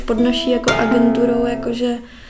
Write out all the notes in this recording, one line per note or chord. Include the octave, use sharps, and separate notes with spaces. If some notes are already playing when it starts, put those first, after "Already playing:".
E4
C3 F3 A3 A4 E5 F5 G#5
C4